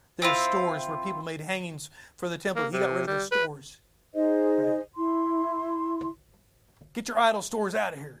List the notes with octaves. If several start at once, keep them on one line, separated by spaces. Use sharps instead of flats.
C4 E4 F4
A#3
C3
G3
B4
D#4 G#4 C5 D#5
E4 C6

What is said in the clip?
there were stores where people made hangings for the temple. He got rid of the stores, right? Get your idol stores out of here.